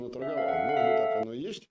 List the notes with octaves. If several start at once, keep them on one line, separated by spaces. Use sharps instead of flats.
C#4 E5
A4 F5
F#5
C#4 F5
A4 F5
E5
A4 F5
A4